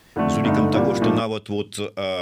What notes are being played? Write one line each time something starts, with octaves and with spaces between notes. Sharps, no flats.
F2 D3 A3
G1 G2 D3 A3 D#4
C2 A#2 G3
A#2 F3 A3 D#4